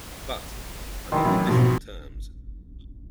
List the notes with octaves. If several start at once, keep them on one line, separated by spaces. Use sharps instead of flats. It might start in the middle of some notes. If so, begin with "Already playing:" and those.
D#3 E3 C6
F#2 A2
F2 G#2 B2